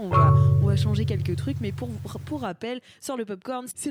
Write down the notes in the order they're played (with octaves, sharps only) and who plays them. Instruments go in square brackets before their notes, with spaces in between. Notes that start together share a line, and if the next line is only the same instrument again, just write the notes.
[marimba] F#2 A2 C#3 C#6 E6